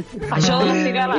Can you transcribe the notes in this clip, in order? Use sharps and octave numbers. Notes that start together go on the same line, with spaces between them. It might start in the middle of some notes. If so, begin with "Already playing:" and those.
D3
D#3
F#3
F3
F#3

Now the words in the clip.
Això de la cigala.